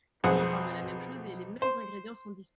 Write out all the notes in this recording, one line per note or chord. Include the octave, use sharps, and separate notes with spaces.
B1 F2 C4 G#4 F#5 D#6
C5